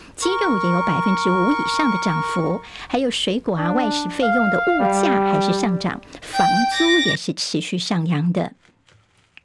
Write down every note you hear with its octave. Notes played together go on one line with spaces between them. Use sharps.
A#4 C#6
D4
F5
G3
G5 G6
D6 A#6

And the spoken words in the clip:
鸡肉也有百分之五以上的涨幅，还有水果啊、外食费用的物价还是上涨，房租也是持续上扬的。